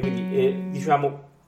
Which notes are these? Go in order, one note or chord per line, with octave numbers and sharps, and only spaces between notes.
F#3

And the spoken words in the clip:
Quindi eh, diciamo